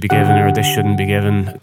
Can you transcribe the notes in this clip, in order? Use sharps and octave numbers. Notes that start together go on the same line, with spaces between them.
D3 G4 F#5